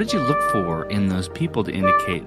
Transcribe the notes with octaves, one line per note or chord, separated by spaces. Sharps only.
D5
D5